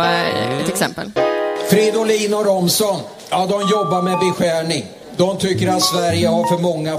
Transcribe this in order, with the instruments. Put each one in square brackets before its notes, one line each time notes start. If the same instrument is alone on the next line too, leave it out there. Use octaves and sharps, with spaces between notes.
[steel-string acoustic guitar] A#3 C5 [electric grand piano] F#5
[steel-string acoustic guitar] D#4 G#4 B4 [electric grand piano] F4 D#5 G5
[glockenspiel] D6
A5
[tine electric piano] A2
D#4
C#6
A#4
G2
A3
A#5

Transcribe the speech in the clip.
eh, ett exempel. Fridolin och Romson, ja de jobbar med beskärning. De tycker att Sverige har för många